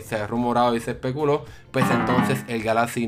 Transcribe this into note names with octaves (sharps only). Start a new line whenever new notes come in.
G2
A#2
A2
F2
G#2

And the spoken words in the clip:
se ha rumorado y se especuló, pues entonces el Galaxy